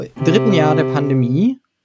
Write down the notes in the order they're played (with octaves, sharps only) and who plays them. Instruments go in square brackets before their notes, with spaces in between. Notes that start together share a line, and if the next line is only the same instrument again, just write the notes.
[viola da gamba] C3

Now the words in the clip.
dritten Jahr der Pandemie.